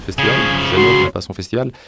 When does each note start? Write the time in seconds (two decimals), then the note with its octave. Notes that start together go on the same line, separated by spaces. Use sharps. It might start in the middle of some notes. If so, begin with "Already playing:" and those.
0.19 C#3 F3 G#4
0.77 F#4 C6